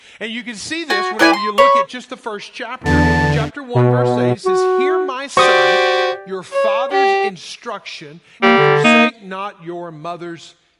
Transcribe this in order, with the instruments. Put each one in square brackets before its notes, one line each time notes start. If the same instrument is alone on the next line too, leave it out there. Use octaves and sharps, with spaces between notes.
[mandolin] F#4 G#5
B3 E4 D5 G#5
C6
C#5 B5
[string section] E2 [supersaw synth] D3 [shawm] A5
[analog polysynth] B2
[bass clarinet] F#4
[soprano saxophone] F#4 [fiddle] G4 D5 [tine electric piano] C5 [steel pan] C#6 D#6
[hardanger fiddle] C#5
G4
[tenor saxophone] G3 [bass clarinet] A#3
[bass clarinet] D3
[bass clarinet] A#3 [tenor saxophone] D#4